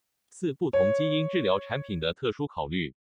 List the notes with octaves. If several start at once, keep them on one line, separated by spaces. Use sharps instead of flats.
C#5